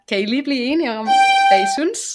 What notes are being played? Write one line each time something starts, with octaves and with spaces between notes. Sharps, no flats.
G5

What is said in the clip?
kan I lige blive enige om, hvad I synes?